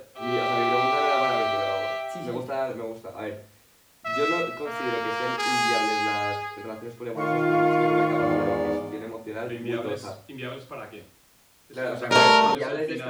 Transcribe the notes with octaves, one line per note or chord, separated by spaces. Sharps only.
G4 E5
E5
A#3
G#4
D#3 F4 F5 C#6
E2 G#2 D5
G3 A3 A#4